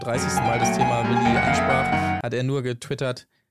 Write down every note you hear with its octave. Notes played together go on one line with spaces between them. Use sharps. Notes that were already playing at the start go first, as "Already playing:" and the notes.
Already playing: G5
F2 C#3 F#3
C2 G#5
G5
F#5
A#2 F#3 A3 G5
C2 G#5
A#2 G3 A#3
G#5
F#1 G5
F#5
F2 C#3 F5
E5
F#1 F#5
F#2 D#3 F#5